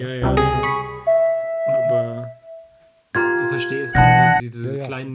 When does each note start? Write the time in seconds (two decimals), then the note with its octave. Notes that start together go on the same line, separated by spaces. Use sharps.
0.22 C#2 C3 G3
0.37 G#4
0.63 B5 C#6
1.07 E5
3.15 A#3 F4 G4 G#6
3.95 B2 D3 E3 B3 F#5 A5 F#6 A#6